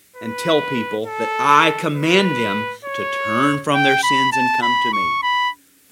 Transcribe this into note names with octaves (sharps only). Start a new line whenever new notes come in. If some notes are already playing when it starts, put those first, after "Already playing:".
B4
A4
B4
C#5
G5
B5
A5
B5
C#6
B5